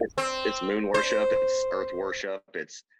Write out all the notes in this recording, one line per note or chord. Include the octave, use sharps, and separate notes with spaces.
C4
C5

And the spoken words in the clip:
it's, it's moon worship, it's earth worship, it's